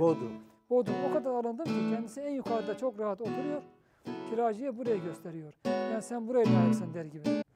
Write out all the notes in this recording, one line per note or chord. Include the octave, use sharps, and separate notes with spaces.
D3 A3 E4
D3 F#3 B3 F#4
E3 A3 D4 A4
G#3 D4 G#4
E3 G#3 B3 F#4
C#3 F#3 B3 E4 A4
A2 E3 A3 C#4 E4
G#3 B3 F#4 C#5
B2 A3 D4 G#4 B4
A3 D4 G#4